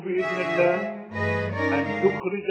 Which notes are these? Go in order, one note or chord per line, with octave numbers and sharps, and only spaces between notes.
D3 F#4 G#4 E5
G#3
G2 E3 A3 G#4 B4 D#5
C#4 D#4 A#4 C#5 D5
D3 G#3 A#4 F5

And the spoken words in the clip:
بإذن الله أن تخرج